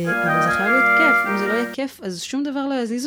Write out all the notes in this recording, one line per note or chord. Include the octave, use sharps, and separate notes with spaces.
A#2 G3 A#3 F5 G#5
D#5 G5
F5 G#5
A#2 G3 A#3 D5 F5
A#2 G3 A#3 D#4 G4
G4 A#4